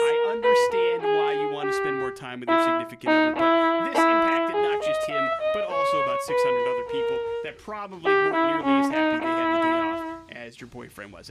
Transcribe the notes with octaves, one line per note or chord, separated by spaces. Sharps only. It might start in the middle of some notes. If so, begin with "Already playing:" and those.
Already playing: A#4
B4
A#4
G#4
G4
E4
D#4
E4
E4
G#4
D#5
E5
D#5
C#5
B4
A#4
G4
E4
C#4
D#4
E4